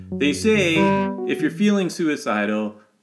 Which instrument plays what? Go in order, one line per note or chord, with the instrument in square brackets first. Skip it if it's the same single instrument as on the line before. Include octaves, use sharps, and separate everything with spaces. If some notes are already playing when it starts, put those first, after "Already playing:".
Already playing: [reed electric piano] F#2
F#3
F#2
D3
[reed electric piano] F#2 [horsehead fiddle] G3
[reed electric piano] B3
F#4
E3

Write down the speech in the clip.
they say if you're feeling suicidal,